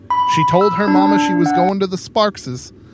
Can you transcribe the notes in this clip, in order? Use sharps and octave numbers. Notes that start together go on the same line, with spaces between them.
B5
E6
D4
F#5